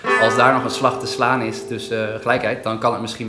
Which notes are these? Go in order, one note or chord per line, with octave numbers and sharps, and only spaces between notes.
A3 B3 G4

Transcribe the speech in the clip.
Als daar nog een slag te slaan is tussen uh, gelijkheid, dan kan het misschien